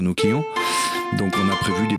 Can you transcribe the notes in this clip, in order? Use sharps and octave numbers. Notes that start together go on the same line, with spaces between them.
A4
F4 C6
F4
F4 D6
C6
A4